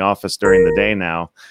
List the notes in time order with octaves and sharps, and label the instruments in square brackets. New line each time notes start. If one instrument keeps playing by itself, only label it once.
[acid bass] G#1 [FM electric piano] A#4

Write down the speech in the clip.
office during the day now.